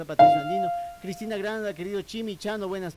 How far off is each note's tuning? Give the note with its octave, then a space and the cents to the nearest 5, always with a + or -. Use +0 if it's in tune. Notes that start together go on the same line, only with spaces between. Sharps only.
F5 -10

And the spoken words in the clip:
a Patricio Andino. Cristina Granda, querido Chimi Chano, buenas